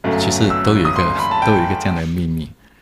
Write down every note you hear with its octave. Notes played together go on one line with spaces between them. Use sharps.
G1 F#2 F#3 A3
E6
D#6
C6
B5
A5
G5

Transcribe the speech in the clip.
其实都有一个 都有一个这样的秘密，